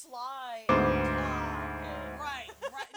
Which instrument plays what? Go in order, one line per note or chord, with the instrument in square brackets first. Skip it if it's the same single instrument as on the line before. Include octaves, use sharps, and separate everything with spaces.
[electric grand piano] D2 G#2 B3 C5 D6